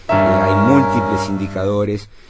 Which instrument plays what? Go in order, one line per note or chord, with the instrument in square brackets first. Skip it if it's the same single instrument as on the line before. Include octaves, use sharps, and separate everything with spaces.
[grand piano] G2 E5 [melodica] C#4 A#4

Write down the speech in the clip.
Eh, hay múltiples indicadores